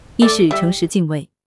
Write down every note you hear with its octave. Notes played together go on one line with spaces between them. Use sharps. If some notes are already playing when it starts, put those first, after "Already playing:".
A3 D5
G3 E5